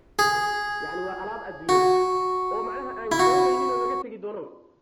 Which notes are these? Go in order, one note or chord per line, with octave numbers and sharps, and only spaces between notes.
G#4
F#4
E4
F#4